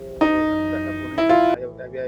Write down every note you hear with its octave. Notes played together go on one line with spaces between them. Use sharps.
D#4
E4
F4